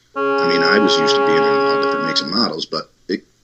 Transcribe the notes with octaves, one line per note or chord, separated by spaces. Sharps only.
C#4 G#4